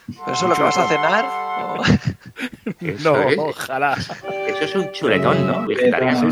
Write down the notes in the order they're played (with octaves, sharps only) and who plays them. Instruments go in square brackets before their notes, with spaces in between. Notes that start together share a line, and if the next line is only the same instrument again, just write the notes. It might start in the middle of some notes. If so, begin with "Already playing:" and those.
[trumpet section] G3 A4 F#5 C6
[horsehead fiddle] G4 D5
[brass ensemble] F#2 C#3 [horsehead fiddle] G#3 E5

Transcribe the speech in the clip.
¿Pero eso es lo que vas a cenar? ¿O- Eso, no, es, ojalá. eso es un chuletón, ¿no? Vegetariano.